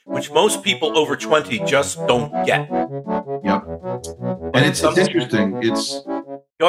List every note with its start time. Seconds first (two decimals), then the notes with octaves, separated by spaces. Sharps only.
0.09 G3 C#4 E4
0.27 D3
0.45 G3 C#4 E4
0.65 B2
0.83 A3 E4
1.02 B2
1.21 A3 E4
1.39 F#2
1.58 E3 G3
1.76 F#2
1.95 E3 G3
2.14 D3
2.32 F#3 B3 E4
2.51 D3
2.69 F#3 B3 E4
2.88 C#3
3.06 F#3 A3 D4
3.25 C#3
3.44 F#3 A3 D4
3.63 E2
3.82 B2 F#3
4.00 E2
4.19 B2 F#3
4.38 E2
4.56 D3 F#3
4.75 E2
4.94 D3 F#3
5.13 B2
5.31 A3 C#4 E4
5.50 B2
5.69 A3 C#4 E4
5.87 C#3
6.06 G3 C#4 E4
6.24 C#3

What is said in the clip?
which most people over 20 just don't get. Yep. And it's, it's interesting. It's go